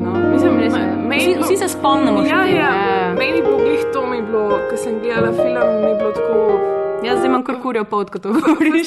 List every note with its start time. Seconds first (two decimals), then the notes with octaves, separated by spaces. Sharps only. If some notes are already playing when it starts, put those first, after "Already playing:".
Already playing: G2 F3 A#3
0.14 F4
0.23 D#4
0.32 C#4
0.41 C4
0.51 A#3
1.17 C4
1.84 D#4
1.94 C#4
2.07 D#4
2.50 A#2 F3 G4
2.83 A#4
3.17 C5
3.31 A#4
3.45 G#4
3.59 A#4
4.50 C5
5.16 A#2 F3 C#5
5.38 D#5
5.61 D#5
5.83 D#5
6.00 C#5
6.16 A#4
6.33 G#4
6.49 G4
7.10 G4
7.16 F4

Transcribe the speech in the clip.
No. Mislim, Res ma- Vsi- bilo- vsi se spomnimo ja, tega, Ja, ja, ja. Meni je bilo glih to, mi je bilo, ko sem gledala mm. film, mi je bilo tako. Jaz zdaj imam kar kurjo pot, ko to govoriš.